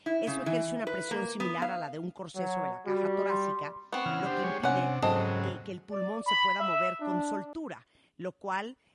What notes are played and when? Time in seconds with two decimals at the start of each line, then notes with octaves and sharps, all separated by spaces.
0.06 E4
0.27 C#3
0.46 E3
0.87 B4
1.11 A#3
1.40 B3
1.62 F5
2.35 F#3
2.86 G3 F#4
3.30 C6
3.93 B3 C4 C#6
4.06 C#3 E3 F6
4.26 D4 G4 C5
4.43 G#3 G4 C#5
4.63 C3 C#4 D4 F#5
5.02 G#2 C#3 F#3 C4 A4 D#5
5.92 D5
6.27 B5
6.60 E5
7.01 D4